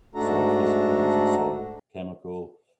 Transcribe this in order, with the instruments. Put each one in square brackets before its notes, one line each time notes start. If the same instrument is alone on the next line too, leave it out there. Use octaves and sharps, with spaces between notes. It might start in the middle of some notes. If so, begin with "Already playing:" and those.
[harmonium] G#2 A3 D4 F#4 A4 A#5